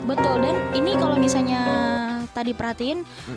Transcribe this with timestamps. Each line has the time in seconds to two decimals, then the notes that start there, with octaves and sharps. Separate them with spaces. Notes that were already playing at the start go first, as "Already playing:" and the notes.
Already playing: F2 C3 F#3
0.17 F2 C3 F#3 A#4
0.36 C5
0.54 A#4
0.72 C5
0.91 F2 C3 F#3 C#5
1.16 C5
1.66 F2 C#3 G#3 C#5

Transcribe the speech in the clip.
Betul dan ini kalau misalnya tadi perhatiin